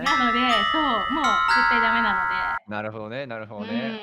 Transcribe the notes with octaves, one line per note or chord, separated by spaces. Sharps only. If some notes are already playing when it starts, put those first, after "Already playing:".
D6 E6 A6 B6 C7
D6 D#6 A#6 F#7
C6 E6 F6 C#7
A#5 F6 F#6 G#6 B6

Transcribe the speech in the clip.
なので、そう、もう絶対ダメなので、なるほどね、なるほどね。